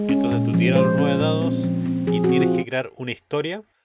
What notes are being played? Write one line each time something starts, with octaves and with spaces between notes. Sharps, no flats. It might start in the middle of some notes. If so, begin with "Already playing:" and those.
Already playing: G#3
C#4
A#2
F3
G#3 C5
C#4
A#2
C4
F3
C4
F3 G#4
F#4
C4
F4